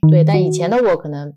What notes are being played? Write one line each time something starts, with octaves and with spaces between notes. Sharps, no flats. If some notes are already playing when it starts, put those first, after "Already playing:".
D#3
F#4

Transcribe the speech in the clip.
对，但以前的我可能。